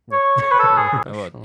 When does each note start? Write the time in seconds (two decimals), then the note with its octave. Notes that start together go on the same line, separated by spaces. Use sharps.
0.12 C#5
0.40 C#5
0.51 B4
0.59 A4
0.77 G#4